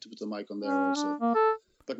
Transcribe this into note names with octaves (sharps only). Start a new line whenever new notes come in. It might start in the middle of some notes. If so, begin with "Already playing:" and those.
C#4
D4
A#3
A4